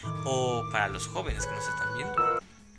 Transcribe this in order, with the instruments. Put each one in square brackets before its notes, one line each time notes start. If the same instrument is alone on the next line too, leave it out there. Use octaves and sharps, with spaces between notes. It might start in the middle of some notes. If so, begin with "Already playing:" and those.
[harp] A2 D#3 [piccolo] D6
[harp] G#4 B4 C#5 [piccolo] F#6
[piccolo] F#5
[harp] F4 A#4 D#5 [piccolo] F#5 [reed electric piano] E6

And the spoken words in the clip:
o para los jóvenes que nos están viendo?